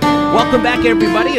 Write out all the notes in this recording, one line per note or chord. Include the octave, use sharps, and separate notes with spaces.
D4
D#4
E4
F4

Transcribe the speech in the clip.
Welcome back, everybody.